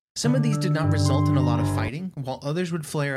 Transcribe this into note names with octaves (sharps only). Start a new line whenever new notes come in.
D3
E6
G2
C6
A#5
G1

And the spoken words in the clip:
Some of these did not result in a lot of fighting, while others would flare